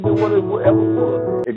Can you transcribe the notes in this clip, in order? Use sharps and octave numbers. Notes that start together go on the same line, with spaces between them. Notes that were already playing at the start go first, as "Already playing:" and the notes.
A2
F#3
A2
B3
F#3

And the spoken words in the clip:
than what it ever was. If